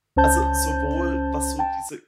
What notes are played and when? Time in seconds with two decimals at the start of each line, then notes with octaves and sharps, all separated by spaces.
0.16 C#2 C#4 C5 A5 G6
1.59 G5 A5